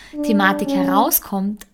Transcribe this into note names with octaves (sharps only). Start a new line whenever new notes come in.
D4
C#4